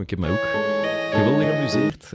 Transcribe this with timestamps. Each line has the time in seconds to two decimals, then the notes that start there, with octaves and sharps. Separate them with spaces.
0.24 E3 C#5
0.54 G#3 D#4 A4
0.83 E3 D#5
1.12 G#3 D#4 A4 C#5
1.43 E3 D#5
1.72 G#3 D#4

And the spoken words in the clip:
Ik heb mij ook geweldig geamuseerd.